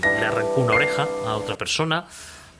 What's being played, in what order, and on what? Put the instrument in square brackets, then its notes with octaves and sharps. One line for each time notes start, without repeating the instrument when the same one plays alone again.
[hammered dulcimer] E3 G3 D4 A4 [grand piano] A#6
[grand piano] C7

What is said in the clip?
le arrancó una oreja a otra persona.